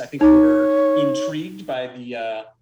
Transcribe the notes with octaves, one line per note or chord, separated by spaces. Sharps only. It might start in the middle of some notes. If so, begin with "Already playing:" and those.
D#4 C#5